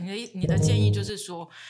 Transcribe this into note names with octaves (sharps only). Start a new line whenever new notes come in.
D3
E3
G#2
D#3
G#2